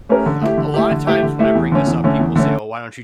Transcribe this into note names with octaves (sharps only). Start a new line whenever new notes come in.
A3 C#4 G4 A#4
D3
A3 E4 G4
D3
A3 E4 G4
D3
A3 E4 G4
D3
A3 E4 G4
E2
D3 A3 C#4
E2
D3 A3 C#4
E2
D3 A3 C#4